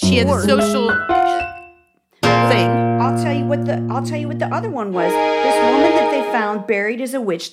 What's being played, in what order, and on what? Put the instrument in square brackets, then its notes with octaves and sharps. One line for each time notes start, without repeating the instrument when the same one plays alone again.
[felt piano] F#2
G#3
[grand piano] E5
[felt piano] F#6
[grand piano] F4 F#5
E7
[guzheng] A#2 A#4 C5
[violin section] D#4 G#4 A#4 G#5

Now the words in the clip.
She had a social. Uh, thing. I'll tell you what the I'll tell you what the other one was. This woman that they found buried as a witch.